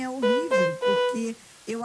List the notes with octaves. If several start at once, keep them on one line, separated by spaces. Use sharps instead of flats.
B4
C5
B4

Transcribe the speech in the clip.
é horrível, porque eu